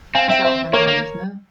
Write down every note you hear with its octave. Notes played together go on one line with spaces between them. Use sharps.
C4 F5 G#5
C4 E5 G5
C5 E5
A#3 A#4 C#5
A#3